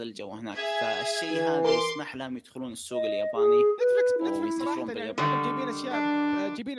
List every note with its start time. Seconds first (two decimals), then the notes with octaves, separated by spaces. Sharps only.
0.54 G#4 E5 G#6
1.31 E3
1.64 A#4 C6 D6 C7
2.92 D#5
3.35 G#4
3.79 B4
4.18 E4
5.18 D3 D#3 G3
5.91 D4